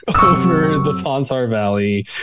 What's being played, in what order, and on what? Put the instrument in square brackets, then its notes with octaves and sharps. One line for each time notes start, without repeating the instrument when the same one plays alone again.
[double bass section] F#2 C3 [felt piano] C#6 E6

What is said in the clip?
over the Pontar Valley